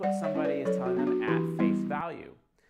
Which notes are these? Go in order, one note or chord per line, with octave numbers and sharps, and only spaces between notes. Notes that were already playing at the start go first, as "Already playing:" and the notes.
G3 D5 F#5
C#5 E5
C#4 E4
B4 D5
F#3 A4 C#5
F#4
B3 D4
F#4
E3 E4 G4
G3 B3 E4